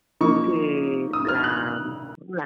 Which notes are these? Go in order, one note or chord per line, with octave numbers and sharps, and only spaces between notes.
F3 A#3 D#4 C#6
D#6
F6
F#6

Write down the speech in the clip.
que la, la